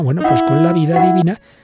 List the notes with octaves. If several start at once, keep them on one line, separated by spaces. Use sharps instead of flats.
D#4
E4 F#5
F#4
E4 F#5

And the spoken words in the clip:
Bueno, pues con la vida divina